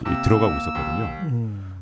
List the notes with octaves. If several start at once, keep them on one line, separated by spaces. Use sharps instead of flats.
C3 A#3 E6
D#2